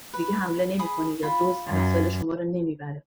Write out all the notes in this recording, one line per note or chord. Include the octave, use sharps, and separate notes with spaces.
B4
G#4 B5 D#6
F4 B5
F#2